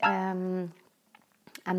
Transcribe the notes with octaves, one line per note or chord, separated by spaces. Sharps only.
F5 A5 A#5 E6 F6 G#6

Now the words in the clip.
ähm, am